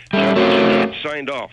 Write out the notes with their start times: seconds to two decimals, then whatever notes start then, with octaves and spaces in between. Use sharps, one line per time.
0.13 G3 A3 C#4
0.36 F#2 A3 C4 F4